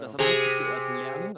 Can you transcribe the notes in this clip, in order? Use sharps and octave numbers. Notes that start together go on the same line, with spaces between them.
C3 G#4